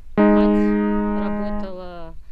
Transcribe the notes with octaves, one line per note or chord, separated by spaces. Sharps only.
G#3 D#4